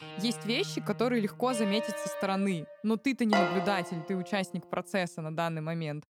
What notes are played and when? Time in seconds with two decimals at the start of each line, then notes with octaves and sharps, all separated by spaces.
0.02 D#3
1.50 D#4 D5
3.33 F3 F#3 F5 B5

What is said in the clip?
есть вещи, которые легко заметить со стороны. Но ты-то не наблюдатель, ты участник процесса на данный момент.